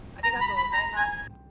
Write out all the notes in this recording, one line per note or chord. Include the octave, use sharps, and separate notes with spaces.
A#5
B5
B5
A#5
G#5